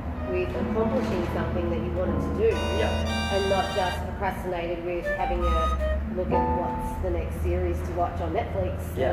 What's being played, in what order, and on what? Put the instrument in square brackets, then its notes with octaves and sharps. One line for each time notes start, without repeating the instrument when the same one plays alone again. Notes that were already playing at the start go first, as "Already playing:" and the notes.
[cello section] D#5
[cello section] B2 A3 E4 [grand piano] F#3 G#3 B4
[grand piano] D1 F#2 G#3
[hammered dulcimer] A2 D5 C6 [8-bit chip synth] B4 A#5
[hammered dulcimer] A#3 [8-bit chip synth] G5 A#5 D6
[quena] D5
G5
D#6
D#5
[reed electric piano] E2 B3 A5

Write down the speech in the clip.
with accomplishing something that you wanted to do. Yeah. And not just procrastinated with having a look at what's the next series to watch on Netflix Yeah.